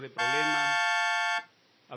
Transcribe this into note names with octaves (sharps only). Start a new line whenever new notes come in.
F5 A5 C#6 G6